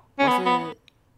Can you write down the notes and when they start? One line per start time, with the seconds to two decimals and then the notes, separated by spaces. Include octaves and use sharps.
0.19 C#4
0.28 B3
0.46 B3